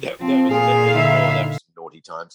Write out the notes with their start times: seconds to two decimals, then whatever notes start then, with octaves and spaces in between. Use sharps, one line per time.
0.21 F3 C4
0.51 A#2 G#4 F5
0.94 D3 D#4 E4 E5